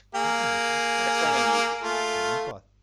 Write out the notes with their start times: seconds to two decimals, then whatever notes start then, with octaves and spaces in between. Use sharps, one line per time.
0.15 A#3 G#4
1.83 A3 F4